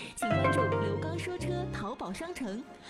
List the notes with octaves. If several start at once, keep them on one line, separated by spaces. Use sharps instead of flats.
F5
G1 G2 E3 G3 E5
C5
C5
A#4
C2 C3 G3 D4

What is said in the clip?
请关注刘刚说车淘宝商城。